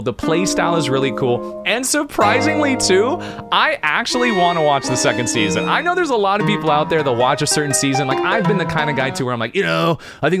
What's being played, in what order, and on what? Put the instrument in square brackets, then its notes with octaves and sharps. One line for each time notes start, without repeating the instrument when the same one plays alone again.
[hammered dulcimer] F3 D#4 [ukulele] D4
[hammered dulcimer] A4
G#2 C6
F4 C#5
[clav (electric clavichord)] G#2 A5 [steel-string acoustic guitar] A#4 F5
[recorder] E4 [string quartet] F#4 A#5 C#6
[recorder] G4
[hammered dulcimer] C#4 D#4 [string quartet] B4 A5 A6
[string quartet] F3 D#6 E6 [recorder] A#4 [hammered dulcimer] C6
[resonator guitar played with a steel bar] D#3
F2
A#2
D#5
G4
D#5
G5
F4
C5
E3
A#3
F#3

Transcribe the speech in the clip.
The play style is really cool. And surprisingly, too, I actually want to watch the second season. I know there's a lot of people out there that watch a certain season. Like, I've been the kind of guy, too, where I'm like, you know, I think